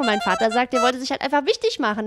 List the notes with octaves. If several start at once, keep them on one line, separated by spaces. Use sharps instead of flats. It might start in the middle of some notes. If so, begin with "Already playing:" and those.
F5
G5
F5
E5
G5
F5
E5